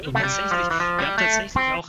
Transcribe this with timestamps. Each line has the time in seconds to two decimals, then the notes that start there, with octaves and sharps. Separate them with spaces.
0.15 A3
0.23 G3
0.51 F3
0.71 E3
0.80 F3
0.99 G3
1.18 A3
1.56 C4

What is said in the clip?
wir haben tatsächlich, wir haben tatsächlich auch